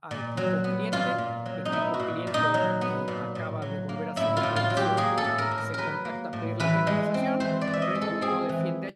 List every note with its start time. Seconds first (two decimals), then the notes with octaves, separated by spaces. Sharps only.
0.11 A#2
0.37 F#3
0.64 B3
0.92 A#2 F4
1.18 A#2
1.46 F#3
1.65 D#4
1.72 B3 E4
1.94 F#4
1.99 A#2
2.27 A#2
2.34 D#4
2.54 F#3
2.81 B3
3.08 A#2
3.35 A2
3.62 F#3
3.89 A#3
4.16 A2 E4
4.37 F4
4.43 A2
4.56 F4
4.70 F#3
4.77 G4
4.97 A#3 G#4
5.18 A4
5.24 A2
5.38 A#4
5.51 A2
5.58 A#4
5.74 F#3 A#4 B4
6.05 A#3
6.33 A2
6.60 E3 B4
6.87 G#3
7.14 C4
7.40 E3 C5
7.61 D5
7.67 E3
7.73 E5
7.82 D#5
7.95 G#3
8.02 A4
8.21 C4 G#4
8.49 E3